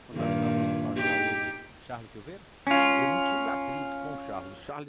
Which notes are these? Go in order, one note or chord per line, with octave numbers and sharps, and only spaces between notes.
G2 A#2 D#3
D#4 G4
C#4 F4